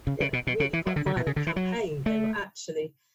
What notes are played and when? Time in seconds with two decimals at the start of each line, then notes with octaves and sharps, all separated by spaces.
0.07 C#3
0.20 C#3
0.33 B2
0.47 B2
0.60 C#3
0.73 E3
0.87 F#3
0.96 D3
1.06 D3
1.16 B2
1.27 C#3
1.36 D3
1.47 E3
1.56 F#3
2.06 A3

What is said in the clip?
you know, really quite violent campaign. They were actually